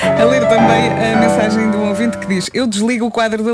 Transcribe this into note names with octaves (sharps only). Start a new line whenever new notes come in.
F#2 C#3 F#3 E5
D5
D5
E5
F2 C#3 E3 G3 G5
G2 E3 G3 F#5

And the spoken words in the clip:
a ler também a mensagem de um ouvinte que diz Eu desligo o quadro da